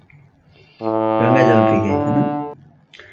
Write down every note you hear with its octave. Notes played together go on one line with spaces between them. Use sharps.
A2
D3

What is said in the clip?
गंगा जल पी के, है ना?